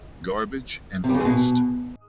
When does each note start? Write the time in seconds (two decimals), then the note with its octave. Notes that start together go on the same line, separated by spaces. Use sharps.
1.04 C3
1.09 G3
1.14 C#3
1.20 G#3
1.25 B2